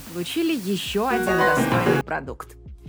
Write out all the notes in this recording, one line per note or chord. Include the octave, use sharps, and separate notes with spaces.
A#3 F#4
F#4 C#5 D#5
B4 D5 F#5 C6 A#6
C3 D#3 E3 A#3 C4
A#1
C#3 E3 A#3 F#4 G#4 C#5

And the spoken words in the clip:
получили еще один достойный продукт.